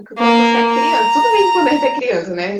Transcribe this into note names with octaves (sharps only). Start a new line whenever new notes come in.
A#3
A#5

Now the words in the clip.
quando você é criança. Tudo vem quando a gente é criança, né?